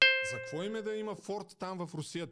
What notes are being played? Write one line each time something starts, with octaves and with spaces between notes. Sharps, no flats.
C5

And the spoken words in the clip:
За какво им е да има Форд там в Русия?